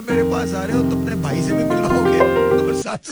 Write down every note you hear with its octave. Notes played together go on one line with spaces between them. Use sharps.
F2 D#3 A#4
F2 C3 D#3
F2 C3 D#3
D#4
F4
F2 D#3 F4
G4
C5
A#4
F2 D#3 G4